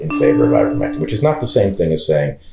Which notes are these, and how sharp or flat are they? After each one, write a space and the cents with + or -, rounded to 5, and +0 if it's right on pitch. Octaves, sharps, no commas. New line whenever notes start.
D4 +0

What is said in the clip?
in favor of ivermectin which is not the same thing as saying